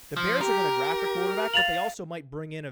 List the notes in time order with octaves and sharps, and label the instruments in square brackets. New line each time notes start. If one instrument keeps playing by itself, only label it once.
[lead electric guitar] F3
[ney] G4 [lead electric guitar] A#4
[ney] F5 [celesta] A6 F7 F#7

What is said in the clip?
The Bears are going to draft a quarterback, but they also might bring in a